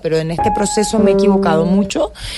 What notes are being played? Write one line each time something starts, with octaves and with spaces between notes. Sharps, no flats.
G#5
G3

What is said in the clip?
pero en este proceso me he equivocado mucho